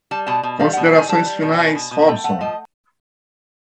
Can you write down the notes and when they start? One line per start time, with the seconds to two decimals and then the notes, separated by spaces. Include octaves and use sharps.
0.11 G3 A5
0.27 B2 A5
0.43 B2
0.60 G3 F5
0.73 B2 F#5
0.86 G5
0.93 G3
0.98 G#5
1.09 G3 A5
1.26 G3
1.42 B2
1.53 G5
1.58 B2 G#5
1.75 B2
1.91 B2
2.02 F#5
2.07 A3 G5
2.24 A3 F#5
2.41 F3 D#5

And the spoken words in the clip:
Considerações finais, Robson.